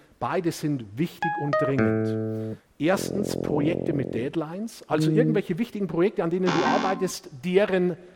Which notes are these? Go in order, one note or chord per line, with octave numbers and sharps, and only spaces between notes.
G#5
D#5
A2
F1
D#3
D2 C3 F#3 C#4
A#3 C#4 G5 C6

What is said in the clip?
beide sind wichtig und dringend. Erstens Projekte mit Deadlines, also irgendwelche wichtigen Projekte, an denen du arbeitest, deren